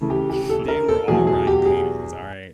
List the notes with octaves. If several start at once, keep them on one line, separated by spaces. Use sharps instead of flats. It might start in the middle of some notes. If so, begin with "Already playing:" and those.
Already playing: C#3 E3 A3
G4
G4
A4
A#4
A4
E2 B2 F#3 A3 G#4
G#4
G4
G#4